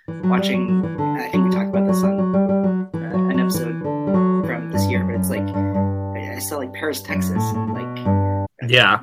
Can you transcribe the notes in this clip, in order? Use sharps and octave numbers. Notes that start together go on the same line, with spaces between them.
E3
F#3
G3
F#3
F#3
E3
D3
F#3
G3
G3
F#3
G3
F#3
G3
G3
F#3
E3
F#3
F#3
E3
D3
G3
F#3
E3
G2
F#2
F#2
G2
G2
G2
G2
F#2
A2
A2
A2
B2
G2